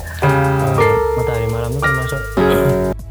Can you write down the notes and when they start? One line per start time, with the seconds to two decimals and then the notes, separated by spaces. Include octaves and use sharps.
0.22 C#2 C#3 G4
0.78 A4 A#4 D6 C7
1.82 D6 F6 A#6
2.37 F#2 C#3 G#4